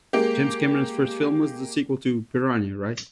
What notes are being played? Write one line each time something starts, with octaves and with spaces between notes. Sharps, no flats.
G#3 A#3 G4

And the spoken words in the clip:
James Cameron's first film was the sequel to Piranha, right?